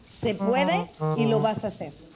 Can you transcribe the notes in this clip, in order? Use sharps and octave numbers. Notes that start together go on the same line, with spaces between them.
G3
F#3
F3
D#3
D3
C#3
D3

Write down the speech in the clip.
se puede y lo vas a hacer.